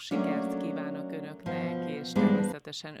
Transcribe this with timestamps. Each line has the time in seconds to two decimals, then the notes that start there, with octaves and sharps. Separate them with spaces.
0.11 F#3 A3 A#3 C#4 D4
1.46 B2 F3
2.15 E3 F3 G3 G#3 B3 D4